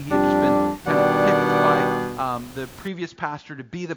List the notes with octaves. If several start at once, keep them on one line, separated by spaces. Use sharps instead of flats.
F2 G3 D4
B2 D#3 G3 D4 D5 F#5